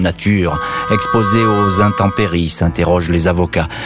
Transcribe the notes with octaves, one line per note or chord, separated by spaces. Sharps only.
B4 C#6 D#6 G6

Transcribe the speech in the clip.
nature. Exposé aux intempéries, s'interrogent les avocats,